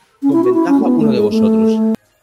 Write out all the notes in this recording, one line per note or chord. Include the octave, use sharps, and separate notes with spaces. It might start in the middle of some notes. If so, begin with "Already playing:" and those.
C#4
E4
F#4
E4
C#4
A3
B3
A3
G#3
A3